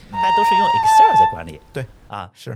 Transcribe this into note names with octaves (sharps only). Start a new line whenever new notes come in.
A#5
A5